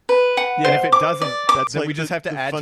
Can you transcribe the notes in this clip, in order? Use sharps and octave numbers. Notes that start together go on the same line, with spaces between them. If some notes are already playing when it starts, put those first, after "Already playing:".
B4
F#5
C5
D6
D5
D6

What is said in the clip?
Yeah, And if it doesn't, That's then like we just the- have to add to